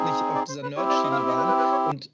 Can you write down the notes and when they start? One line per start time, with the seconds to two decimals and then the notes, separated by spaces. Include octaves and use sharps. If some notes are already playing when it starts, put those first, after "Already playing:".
Already playing: C4 D#4 G#4
0.35 D5
0.49 C5
0.62 B4
0.76 C4 E4 G4 C#5
0.89 D5
1.04 D#5
1.12 F5
1.18 E5
1.28 D#5
1.37 B4
1.48 B4
1.58 B4
1.72 C#5